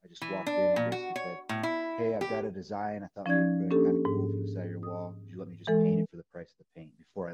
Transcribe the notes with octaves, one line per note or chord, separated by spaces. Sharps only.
E3
D4
A#2
F#4
C#5
A2
E4
G4
F3 C#4 D#4 D5 G#6
A#3 C#4 D4 G4 A4
G#2
D#6
E3 G#3 A4